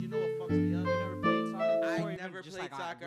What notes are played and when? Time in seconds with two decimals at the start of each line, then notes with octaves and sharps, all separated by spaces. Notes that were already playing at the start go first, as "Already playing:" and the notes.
Already playing: C3 E3 A3
0.12 A4
0.49 G2 F3 B3 D4 A4
0.85 C5
1.23 E3 A3 E4 A4 C5 D5
1.60 E5
1.98 E3